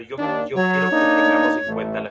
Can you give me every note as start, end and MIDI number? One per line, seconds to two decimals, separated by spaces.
0.19 0.45 39
0.19 0.45 62
0.55 0.89 54
0.55 1.71 73
0.91 1.57 58
0.91 1.57 62
0.91 1.57 63
1.67 2.01 33
1.67 2.01 57